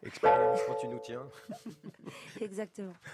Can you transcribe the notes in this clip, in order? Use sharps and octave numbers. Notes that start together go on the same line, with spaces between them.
A4 B4 C#5 D5 F5 A5